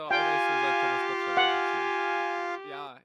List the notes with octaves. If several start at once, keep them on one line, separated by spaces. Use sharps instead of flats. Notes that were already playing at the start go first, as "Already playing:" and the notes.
F4 G4 F5 G5 G#5
F#5 G#5